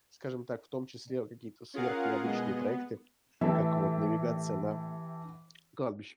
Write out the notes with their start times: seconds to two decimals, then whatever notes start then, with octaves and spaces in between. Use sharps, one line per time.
1.74 C#4 F4 G#4 A#4 F5 F#5
2.24 B2 G#3 B3 G#4 D#5
2.57 B3
3.41 A2 E3 A3 G4 A4 E5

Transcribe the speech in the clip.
скажем так, в том числе какие-то сверхнеобычные проекты, как вот навигация на кладбище,